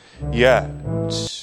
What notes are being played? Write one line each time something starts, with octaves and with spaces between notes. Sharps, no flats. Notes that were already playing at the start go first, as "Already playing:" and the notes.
C2 D3
A1 E3 G#3